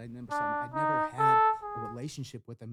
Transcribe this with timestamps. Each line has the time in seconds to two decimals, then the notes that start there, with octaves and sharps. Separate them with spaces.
0.31 D4
0.74 D#4
1.19 A4
1.62 G#4